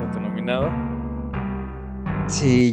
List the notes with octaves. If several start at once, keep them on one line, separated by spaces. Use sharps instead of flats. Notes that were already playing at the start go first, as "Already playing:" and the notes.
Already playing: E2 B2 F#3 A3
C#2 B2 F#3 A#3
C2 B2 G3
G1 G2 D#3 F#3